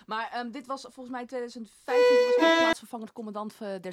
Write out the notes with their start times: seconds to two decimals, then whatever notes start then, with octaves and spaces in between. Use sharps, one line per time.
1.89 B4
2.38 E4